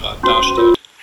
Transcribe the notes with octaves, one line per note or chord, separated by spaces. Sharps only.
C#4 F#4 C5 C6
F4 A#4 C#5